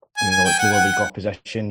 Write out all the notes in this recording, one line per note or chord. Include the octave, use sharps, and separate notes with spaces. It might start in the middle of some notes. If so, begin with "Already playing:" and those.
G#5
G#5
G5
F#5
F#5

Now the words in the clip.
you know it's lower league opposition.